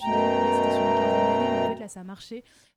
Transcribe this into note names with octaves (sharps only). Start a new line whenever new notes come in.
F#2 B2 A3 G5 A#5